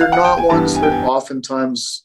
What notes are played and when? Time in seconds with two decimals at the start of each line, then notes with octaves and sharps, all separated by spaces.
0.01 F5
0.12 F#5
0.25 G5
0.38 G#5
0.50 G2 E3 G3 B3 A5
0.75 G#5
0.83 G5
0.91 G#5